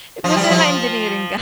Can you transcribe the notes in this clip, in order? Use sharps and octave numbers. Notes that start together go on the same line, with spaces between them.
F3
G3
F3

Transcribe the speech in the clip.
Buti na lang engineering ka.